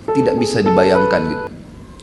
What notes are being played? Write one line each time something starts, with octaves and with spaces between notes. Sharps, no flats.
A4
G#4
A4
B4